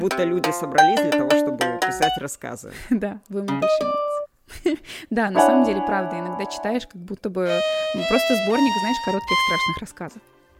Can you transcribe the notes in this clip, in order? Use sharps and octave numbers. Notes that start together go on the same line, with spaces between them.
C3
F3
G5
D4
D4
D4
F3
F#3
F#5
C#3
D#5
D5
D4 E4 C#5 F#5 G#5
D#5
E5
A#5
C6